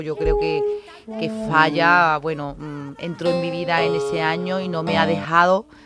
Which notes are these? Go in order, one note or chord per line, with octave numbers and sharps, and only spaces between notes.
G#4
A3
D3
C4
C#3
G2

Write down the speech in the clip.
Yo creo que, que Falla, bueno, mm, entró en mi vida en ese año y no me ha dejado